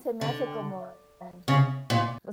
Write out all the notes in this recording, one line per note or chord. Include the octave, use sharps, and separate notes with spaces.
D3
C#3
A#2